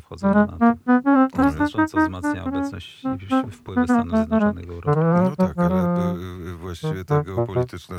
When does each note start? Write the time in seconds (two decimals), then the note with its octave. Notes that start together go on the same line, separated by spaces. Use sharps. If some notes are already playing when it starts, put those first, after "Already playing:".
0.23 G3
0.34 G#3
0.62 A#3
0.88 B3
1.06 C#4
1.15 C4
1.39 C4
1.42 C#4
1.60 D4
1.78 D#4
1.96 D#4
2.24 D4
2.46 C4
2.51 C#4
3.05 C4
3.31 C4
3.77 B3
3.89 B3
3.95 A#3
4.13 A3
4.32 A3
4.40 G#3
4.87 D3
4.95 D#3
5.04 E3
5.13 F3
5.22 F#3
5.39 F#3
5.58 F3
5.69 F#3
5.81 F3
6.83 D#3
7.10 D3
7.37 A#2
7.56 B2